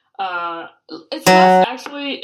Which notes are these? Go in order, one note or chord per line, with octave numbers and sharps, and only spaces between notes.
F#3